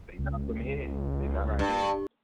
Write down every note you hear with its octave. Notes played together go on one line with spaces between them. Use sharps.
C#2
G2